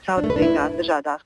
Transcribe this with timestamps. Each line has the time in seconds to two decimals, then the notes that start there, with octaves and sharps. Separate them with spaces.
0.18 D4
0.24 A3
0.30 B4
0.36 D4
0.42 E4